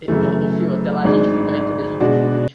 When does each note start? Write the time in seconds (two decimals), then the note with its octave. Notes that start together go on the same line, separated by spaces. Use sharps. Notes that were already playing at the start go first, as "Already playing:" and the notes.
0.08 F#2 C#3 E3 A3
1.04 G#1 G#2 G#3 D4
2.00 B2 G#3 D4 F#4